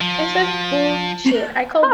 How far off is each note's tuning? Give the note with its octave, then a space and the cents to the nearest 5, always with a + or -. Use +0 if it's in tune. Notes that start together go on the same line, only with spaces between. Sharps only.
F3 +25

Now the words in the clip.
Eso es bullshit. I call